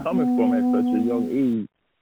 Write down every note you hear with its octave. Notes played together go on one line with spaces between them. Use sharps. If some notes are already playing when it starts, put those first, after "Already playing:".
B3